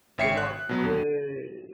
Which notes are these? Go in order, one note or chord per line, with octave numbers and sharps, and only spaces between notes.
G#1 C#5 E5 G5 C7 C#7
F#6
B2 F#3 B3
D#2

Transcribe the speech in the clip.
כלומר, זה...